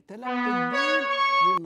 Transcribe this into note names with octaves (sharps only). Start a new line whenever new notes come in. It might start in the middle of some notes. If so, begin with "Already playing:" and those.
B3
C#5
C#6